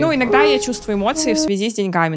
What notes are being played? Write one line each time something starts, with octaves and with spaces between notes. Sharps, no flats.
G#4
D#4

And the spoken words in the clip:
Ну, иногда я чувствую эмоции в связи с деньгами.